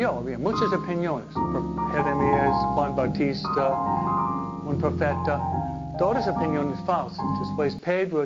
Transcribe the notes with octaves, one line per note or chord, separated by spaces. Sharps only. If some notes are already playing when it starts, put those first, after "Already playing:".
Already playing: C2 A#2 F3 C4
G#2 D#3 G#3 D#4 C6 D#6
D2 D3 F3 C4 D#4 A#5 D6
A#5 D6
G#5 C6
C2 A#2 G3 A#3 D#4 G#5 C6
F5 G#5
G#5 C6
G#2 D#3 G3
C6 D#6
F5 G#5
G#5 C6
G#1 G2 D3 F3 C4 G5 A#5
G#5 C6
C6 D#6
A#5 D6
F1 F2 D#3 G#3
G#5 C6
G#5 C6
G5 A#5
C2 C3 D#3 G3 F5 G#5
D#5 G5
F5 G#5
G2 F3 C4 A#5 D6
G#1 G2 D3 G#5 C6